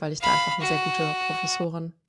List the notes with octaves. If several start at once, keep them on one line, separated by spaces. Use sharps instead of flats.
F5 B5
F#4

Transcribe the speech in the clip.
weil ich da einfach eine sehr gute Professorin